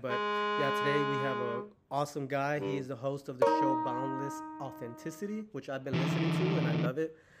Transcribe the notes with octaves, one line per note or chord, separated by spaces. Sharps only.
G#3
G2
D#4 A#4 C#5 D#5
D3 E3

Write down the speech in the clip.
But yeah, today we have a awesome guy. He is the host of the show Boundless Authenticity, which I've been listening to and I love it.